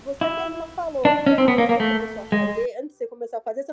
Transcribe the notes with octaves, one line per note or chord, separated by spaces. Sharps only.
E4
D4
C#4
C4
B3
A#3
A#3
A3
G#3